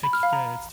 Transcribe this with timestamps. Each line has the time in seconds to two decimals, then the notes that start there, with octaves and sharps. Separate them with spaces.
0.04 B5
0.13 F6
0.23 F5
0.33 A#5